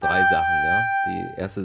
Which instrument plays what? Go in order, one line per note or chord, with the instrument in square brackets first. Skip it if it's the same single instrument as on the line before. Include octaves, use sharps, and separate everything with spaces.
[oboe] G5